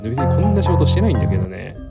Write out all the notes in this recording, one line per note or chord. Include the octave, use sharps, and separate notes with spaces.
F2 C3 F3 F5
G#5
F2 C3 F3 B5
G#2 D#3 G3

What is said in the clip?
別にこんな仕事してないんだけどね。